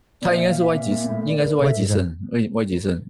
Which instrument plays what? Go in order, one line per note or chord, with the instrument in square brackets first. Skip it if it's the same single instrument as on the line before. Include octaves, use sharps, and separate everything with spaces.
[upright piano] A#2 [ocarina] D5
[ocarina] E5
F5
E5
[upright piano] A#2
A#2
A#2
A2
[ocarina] D5
A#4
A4
E5